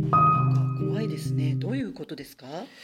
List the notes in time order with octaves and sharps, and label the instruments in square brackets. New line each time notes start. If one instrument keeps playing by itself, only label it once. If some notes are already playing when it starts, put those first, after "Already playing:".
Already playing: [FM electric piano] C3 D#3 G3
[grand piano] D#6
[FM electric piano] C3
D#3 G3
C3